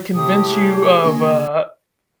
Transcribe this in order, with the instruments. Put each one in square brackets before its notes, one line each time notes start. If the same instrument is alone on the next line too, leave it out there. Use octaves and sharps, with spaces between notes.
[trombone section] A2 G4 [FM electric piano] C3 [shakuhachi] D#6
[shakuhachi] G#4
[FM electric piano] C#3 A#3 D4